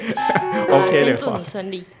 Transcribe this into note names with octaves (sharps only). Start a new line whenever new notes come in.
C4 G#5 A5
F#4
E4 C5
F#4 A#4 C#5 D5